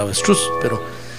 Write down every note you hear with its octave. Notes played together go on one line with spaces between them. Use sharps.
E2 D5 C#6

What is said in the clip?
avestruz, pero...